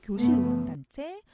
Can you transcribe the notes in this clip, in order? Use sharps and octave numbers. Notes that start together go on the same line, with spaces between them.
F#2 C#3 A3 B3